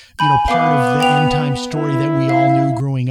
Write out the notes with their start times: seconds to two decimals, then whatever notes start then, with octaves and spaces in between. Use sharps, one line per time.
0.19 G#5 B5 G6
0.48 B3 F5 D6
1.00 G5 F7
1.74 E4
2.29 F5